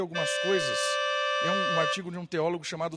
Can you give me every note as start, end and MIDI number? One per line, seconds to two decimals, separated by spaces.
0.14 1.92 72
0.14 1.92 74
0.14 1.92 86